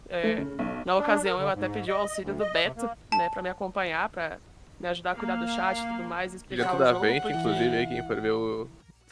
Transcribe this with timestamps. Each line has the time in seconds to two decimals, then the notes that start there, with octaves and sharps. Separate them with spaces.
0.24 A3
0.38 C#3
0.59 B1
0.98 D4
1.25 A#4
1.37 D3
1.54 G#2
1.88 D#5
2.08 D#5
2.20 D2
2.41 D#5
2.63 C3
2.77 A#3
3.12 A5
5.14 A#3 F5
6.59 G4 C5 C#5 F#5
7.34 E3